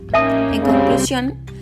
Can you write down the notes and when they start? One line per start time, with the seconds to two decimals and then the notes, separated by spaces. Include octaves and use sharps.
0.14 A#3 C#4 D#4 E5 A5 D#6
0.63 C#3 G3 C4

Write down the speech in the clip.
En conclusión,